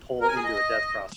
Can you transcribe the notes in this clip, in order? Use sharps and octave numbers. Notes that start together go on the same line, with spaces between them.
A#4
G#5
G#4
D#5